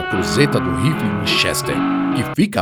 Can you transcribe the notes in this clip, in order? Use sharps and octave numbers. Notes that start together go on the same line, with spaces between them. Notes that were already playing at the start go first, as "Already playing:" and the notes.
Already playing: F#4
E3 G#3
C3
E3 G#3
E4
C#3 F#4
F#4
F#3 C#4 E4
C#3 D#4